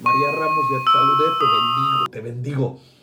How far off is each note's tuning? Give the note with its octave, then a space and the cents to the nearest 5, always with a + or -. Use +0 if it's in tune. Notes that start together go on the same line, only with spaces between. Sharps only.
C#6 -40
E6 -5
D#6 -5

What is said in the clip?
María Ramos, ya te saludé, te bendigo, te bendigo.